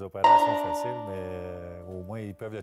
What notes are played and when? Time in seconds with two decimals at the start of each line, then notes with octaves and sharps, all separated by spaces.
0.24 D4 A#5